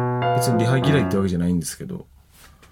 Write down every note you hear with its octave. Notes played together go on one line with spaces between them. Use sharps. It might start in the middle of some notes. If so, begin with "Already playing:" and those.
Already playing: B2
B3 F5
F3
F#2